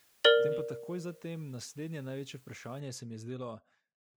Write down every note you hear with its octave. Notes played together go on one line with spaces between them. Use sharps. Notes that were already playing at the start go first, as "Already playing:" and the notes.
A#4 D5 F#7